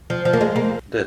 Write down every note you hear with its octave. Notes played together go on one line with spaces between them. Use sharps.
F3
F3
A#3
G#3
A#3